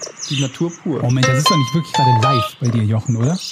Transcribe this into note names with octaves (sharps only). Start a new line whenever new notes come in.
C4
C6
A5
D#5